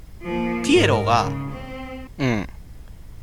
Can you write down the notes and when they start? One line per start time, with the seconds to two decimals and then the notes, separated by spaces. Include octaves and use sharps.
0.23 F3 A#3
0.71 G#2 A#4
1.20 C#3
1.52 C4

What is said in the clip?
ピエロがうん。